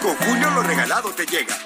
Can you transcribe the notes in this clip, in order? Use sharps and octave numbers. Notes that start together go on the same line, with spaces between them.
F3 D#5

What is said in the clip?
Con Julio lo regalado te llega.